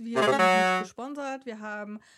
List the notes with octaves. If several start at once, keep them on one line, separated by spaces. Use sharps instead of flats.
C3
G#3
C3
C#4
F#3